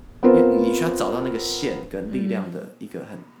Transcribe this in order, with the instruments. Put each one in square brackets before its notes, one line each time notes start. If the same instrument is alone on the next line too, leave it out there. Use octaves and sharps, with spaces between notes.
[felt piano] B3 C4 F4 A#4 C5